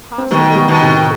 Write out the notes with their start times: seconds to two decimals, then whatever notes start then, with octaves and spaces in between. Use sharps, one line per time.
0.18 C4
0.31 B2 D#3 G3 B3
0.55 G3 B3
0.68 B2 D#3
0.80 A2 C3